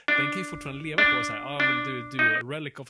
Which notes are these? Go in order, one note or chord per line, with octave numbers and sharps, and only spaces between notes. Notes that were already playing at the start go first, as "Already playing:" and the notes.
D4
D4
D4
D#4